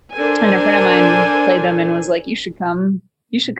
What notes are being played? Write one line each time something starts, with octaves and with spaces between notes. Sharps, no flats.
D4 A4 A#4 C5 G#5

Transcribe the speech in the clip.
and a friend of mine played them and was like you should come you should